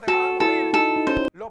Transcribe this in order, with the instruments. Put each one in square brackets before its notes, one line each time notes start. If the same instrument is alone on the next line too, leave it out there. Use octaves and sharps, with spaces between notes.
[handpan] F#4 [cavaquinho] A4
[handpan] E4 [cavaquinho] A4
[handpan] D#4 [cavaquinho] A4
[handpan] D#4
[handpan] C#4 [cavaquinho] C5